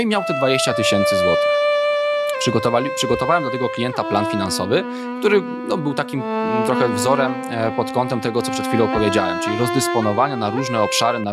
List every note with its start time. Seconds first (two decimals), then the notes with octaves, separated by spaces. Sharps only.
0.13 E5
0.68 D5
2.34 C5
3.99 E4
4.53 B3
6.17 A3
6.72 B3
7.27 C4
8.38 C4
8.93 E4
9.48 F4
10.02 G4
10.58 C5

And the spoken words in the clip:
i miał te 20 tysięcy złotych przygotowałem do tego klienta plan finansowy, który no, był takim mm, trochę wzorem e, pod kątem tego, co przed chwilą powiedziałem, czyli rozdysponowania na różne obszary, na